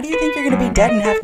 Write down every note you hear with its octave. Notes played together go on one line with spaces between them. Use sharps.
B4
F#2
F3
D#5
A4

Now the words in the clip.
do you think you're going to be dead and half